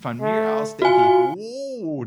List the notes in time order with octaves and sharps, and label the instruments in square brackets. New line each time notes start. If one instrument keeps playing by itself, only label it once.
[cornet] A3
[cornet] F4 [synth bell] F#4 G#5